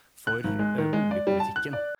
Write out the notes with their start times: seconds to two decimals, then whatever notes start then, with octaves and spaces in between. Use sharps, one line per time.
0.27 F#6
0.44 G#1
0.59 G#3
0.78 D#3
0.93 G#3
1.11 D5
1.27 G3
1.40 A5
1.56 F#6
1.73 D5